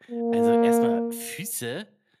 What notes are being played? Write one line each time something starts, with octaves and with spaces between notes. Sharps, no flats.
A#3